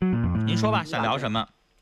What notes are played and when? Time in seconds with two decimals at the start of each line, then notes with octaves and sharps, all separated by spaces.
0.02 F#3
0.13 A#2
0.24 F2
0.35 A2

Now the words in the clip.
您说吧，想聊什么？